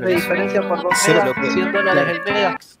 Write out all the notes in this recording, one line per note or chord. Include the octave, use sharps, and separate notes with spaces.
G3 B3
F#4 C5 F#5 B5
A3 C#4
C#5 D5
C4 A4